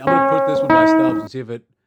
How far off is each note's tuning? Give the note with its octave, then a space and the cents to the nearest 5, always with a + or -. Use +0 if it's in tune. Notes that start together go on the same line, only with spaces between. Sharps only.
C#4 -30
D#4 +45